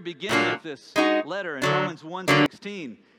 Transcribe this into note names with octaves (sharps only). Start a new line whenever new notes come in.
A#2 F#3 A#3 D4 F4
G#3 D#4 F#4
D3 F#3 D4
D3 F#3 A#3 D4